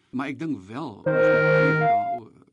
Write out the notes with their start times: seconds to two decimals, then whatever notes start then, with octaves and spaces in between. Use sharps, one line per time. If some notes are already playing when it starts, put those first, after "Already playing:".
1.06 D#3 A#4 C5
1.81 F5